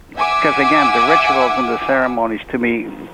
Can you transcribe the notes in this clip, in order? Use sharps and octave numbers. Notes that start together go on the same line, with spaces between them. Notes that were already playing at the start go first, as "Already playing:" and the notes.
E5 F#5 G#5 D6 E6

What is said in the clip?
because, again, the rituals and the ceremonies to me